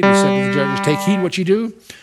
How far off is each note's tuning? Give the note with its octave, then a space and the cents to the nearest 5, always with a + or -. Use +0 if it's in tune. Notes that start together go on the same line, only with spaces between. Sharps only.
G3 +5